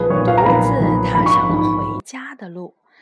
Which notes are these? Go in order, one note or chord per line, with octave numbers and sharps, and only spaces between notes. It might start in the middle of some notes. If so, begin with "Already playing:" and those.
Already playing: B1 A#2 F3 G#4 B4
B1 A#2 F3 C#5
F5
A#5
B1 A#2 F3 B5
B1 A#2 F3
A#1 G#2 F3 B5
C#6
A#1 G#2 F3